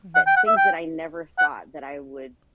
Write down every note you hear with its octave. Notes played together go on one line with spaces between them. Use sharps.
F#5
G5
F#5
E5
G5
F#5